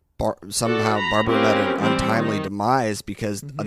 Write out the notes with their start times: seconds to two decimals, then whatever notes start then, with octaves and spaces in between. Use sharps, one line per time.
0.64 F#4 A4 D5
0.96 A#5 B5
1.28 A#3 C4 C#4 G4 A#4 B4
1.78 E3 G3 C4 E4 G4
2.13 D#3 D#4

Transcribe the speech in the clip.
Bar- somehow Barbara met an untimely demise because Mhm.